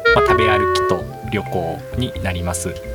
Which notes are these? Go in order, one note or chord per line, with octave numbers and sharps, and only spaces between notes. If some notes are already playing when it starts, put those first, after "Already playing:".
A#4
G#4
F#4
F#4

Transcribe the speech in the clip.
まあ、食べ歩きと旅行になります、